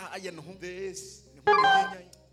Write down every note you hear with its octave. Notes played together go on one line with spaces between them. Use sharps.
G#4
D6
C6
G5